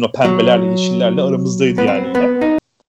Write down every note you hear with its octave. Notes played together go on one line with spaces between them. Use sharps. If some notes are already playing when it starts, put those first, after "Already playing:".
F#3
B3
C4
B3
D#4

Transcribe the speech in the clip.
o pembelerle yeşillerle aramızdaydı yani yine.